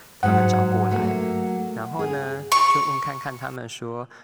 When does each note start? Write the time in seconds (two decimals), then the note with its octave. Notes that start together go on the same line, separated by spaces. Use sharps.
0.23 G#2 F#3 F#5
0.91 F#3 A3 A#3
1.99 G#4
2.52 C#6